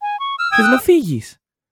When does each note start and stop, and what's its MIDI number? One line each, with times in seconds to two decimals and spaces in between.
0.02 0.19 80
0.20 0.36 85
0.39 0.51 88
0.39 0.51 89
0.52 0.79 79
0.52 0.79 87
0.52 0.79 88
0.52 0.63 92
0.63 0.75 90